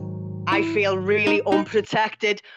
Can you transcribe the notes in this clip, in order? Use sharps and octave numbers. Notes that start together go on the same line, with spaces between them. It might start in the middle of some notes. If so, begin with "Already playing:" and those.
Already playing: G#2 D#3 F#3
E4
D#4
D#4